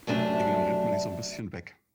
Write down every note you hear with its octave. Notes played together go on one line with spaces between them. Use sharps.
F#2 C3 A3 D4